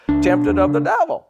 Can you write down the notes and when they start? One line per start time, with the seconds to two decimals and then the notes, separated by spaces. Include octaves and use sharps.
0.09 C#2 D4
0.28 B2
0.48 E2
0.67 C#3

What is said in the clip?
tempted of the devil.